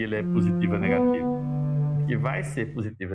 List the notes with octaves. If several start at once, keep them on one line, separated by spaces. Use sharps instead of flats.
F3
B3
D3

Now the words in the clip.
ele é positivo ou negativo. O que vai ser positivo